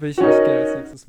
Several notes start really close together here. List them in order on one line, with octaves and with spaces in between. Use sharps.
F#4 C#4 D#4 A#4 D#5